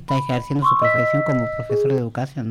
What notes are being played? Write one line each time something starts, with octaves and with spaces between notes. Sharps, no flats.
B5
C6 C#6 E6
D#5 E6 B6
G#4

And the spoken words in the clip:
está ejerciendo su profesión como profesor de educación,